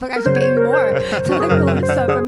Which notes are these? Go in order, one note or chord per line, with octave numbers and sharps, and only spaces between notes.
A#4
F#2 C#3 F#3 C5
C#5
C5
A#4
C5
F#4
G#4
F#2 C#3 F#3 A#4
C5
G#4